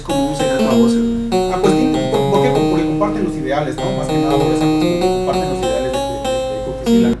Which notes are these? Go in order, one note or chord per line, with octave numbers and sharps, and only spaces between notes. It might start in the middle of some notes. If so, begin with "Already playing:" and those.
C#4
C4
A3
A#3
F#3
D#3
C3
C#3
C#3
D#3
C3
D#3
C#3
D#3
D#3
F3
F#3
F#3
C4
C#4
C4
A#3